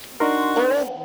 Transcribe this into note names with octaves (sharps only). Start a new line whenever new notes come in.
D4 D#4 F#4 A#4 C6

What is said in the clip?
to. Oh,